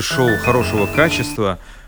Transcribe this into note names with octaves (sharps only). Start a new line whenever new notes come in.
E3 F#6
F1 A6
F#2 D#7
F#1 E7
F#1 E7
D3 D7
D#7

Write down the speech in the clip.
шоу хорошего качества,